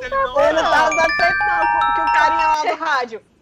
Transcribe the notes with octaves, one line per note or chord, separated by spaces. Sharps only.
D6
D7
A6
G6
G#5
A#5
E6
A#5
E6
A#5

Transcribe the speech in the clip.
ele não Ele não tá satisfeito, não. Que, que o carinha lá do rádio,